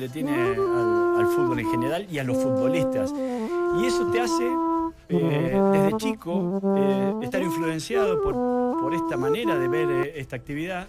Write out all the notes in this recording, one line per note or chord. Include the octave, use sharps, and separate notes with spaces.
C4
D4
F4
G4
G4
F4
E4
D4
E4
C4
D4
C4
B3
A3
F4
E4
F4
E4
F3
E3
D3
E3
G3
A3
A3
G3
F3
G3
G3
A3
B3
C4
E4
G4
A4
G4
B3
E4
F4
A4
E4
F4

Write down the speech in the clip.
le tiene al, al fútbol en general y a los futbolistas. Y eso te hace, eh, desde chico, eh, estar influenciado por, por esta manera de ver eh, esta actividad,